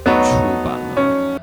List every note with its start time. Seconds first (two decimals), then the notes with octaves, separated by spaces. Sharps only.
0.06 F#3 A3 B3 D#4 F#4 C#5
0.97 C#4